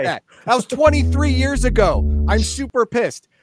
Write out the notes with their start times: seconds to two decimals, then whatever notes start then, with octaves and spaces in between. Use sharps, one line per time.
0.87 E2
1.55 F#1
1.94 D2